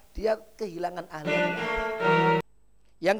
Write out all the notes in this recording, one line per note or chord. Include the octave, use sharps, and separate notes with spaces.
F3 G3 D4
A3 A#3
E3 F#3 G3 A#4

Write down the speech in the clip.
Dia kehilangan ahliyatul ada yang